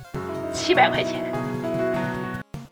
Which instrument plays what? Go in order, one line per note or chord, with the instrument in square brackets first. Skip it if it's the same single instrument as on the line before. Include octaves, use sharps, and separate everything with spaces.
[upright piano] F#2 C#3 G#3 F#4
E4
D#4
E4
B2 F#3 E4
D#4
E4
B2 F#3 G#4
E4
F#4
B2 F#3 F#4
F#4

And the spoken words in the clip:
七百块钱。